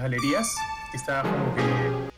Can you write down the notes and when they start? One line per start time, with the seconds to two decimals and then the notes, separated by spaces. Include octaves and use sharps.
0.18 D6 C#7
0.57 A5
1.23 D#3 F3 F#3 G#3
1.56 B2 F3 C#4 G4 G#4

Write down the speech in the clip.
galerías, que estaba como que